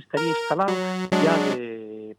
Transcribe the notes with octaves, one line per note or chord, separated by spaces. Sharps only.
A#4
F#3
F#3 G#3 D4